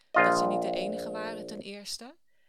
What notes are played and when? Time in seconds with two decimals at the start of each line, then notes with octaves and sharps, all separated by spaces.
0.14 A#1 F4 D#5